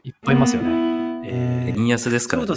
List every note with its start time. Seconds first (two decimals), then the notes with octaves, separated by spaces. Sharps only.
0.24 A#3 B3
0.62 B3 E4
1.30 B2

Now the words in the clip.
ぱいいますよね。えー円安ですから、ね京都。